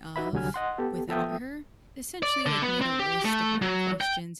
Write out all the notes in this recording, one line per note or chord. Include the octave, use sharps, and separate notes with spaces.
D#4 F#4 B4 E5 B5
C2 D3 F#3 G3 G#5 F6
D#5 F#5 C6
B3 G4 A4
F3 B3 A4 E5 G5 D#6
D5
D3
B3
C4
G4
A3
F#3
G5